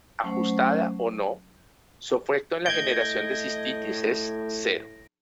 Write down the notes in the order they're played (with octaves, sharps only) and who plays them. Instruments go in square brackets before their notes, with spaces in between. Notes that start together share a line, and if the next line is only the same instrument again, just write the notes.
[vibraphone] F#3 A3 C#4 C5 A5
[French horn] A2 [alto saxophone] D#5 [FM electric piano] G6 G#6 [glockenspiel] A#6 D7